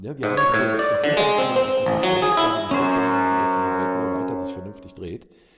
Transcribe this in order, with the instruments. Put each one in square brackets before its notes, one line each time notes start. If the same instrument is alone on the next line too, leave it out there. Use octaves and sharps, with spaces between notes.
[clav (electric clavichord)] G#2
C#5
A2
D5
D3
G#3
C4
C4
A1
F#3
G#4
E4
[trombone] F#2 [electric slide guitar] C#4 C5